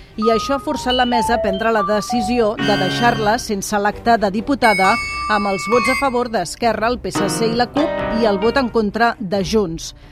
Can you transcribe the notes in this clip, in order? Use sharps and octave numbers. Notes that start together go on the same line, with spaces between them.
D#6
A#5
F#7
A5
E5
G7
D6
F#5
C#2 C#3 F#4 F5 G6
C#7
D6
C#6
C7
C3 D#3 F3 D#4 F#4 A#4 F#5
G3 C4 D#4 D5 E5
G2 C3 F#3
A#4